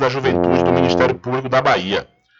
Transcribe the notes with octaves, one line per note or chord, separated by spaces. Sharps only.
F2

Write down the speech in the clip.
e da Juventude do Ministério Público da Bahia.